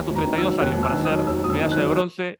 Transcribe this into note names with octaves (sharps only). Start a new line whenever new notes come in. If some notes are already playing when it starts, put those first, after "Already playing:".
Already playing: D#2
E1
A#5
D#3
E6
F#3
D#2 F#6
E1
E6
D#3
D#6
F#3
D#2 E6
E1 D#6
E6
D#3
F#6
F#3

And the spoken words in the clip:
a tus 32 años para ser medalla de bronce